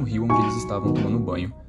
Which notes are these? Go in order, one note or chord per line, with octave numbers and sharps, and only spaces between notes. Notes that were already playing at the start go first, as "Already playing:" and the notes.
Already playing: D#3 B3
F#3 D#4 G#5 C#6
D#3 F#3 B3 D#4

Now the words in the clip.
rio onde eles estavam tomando banho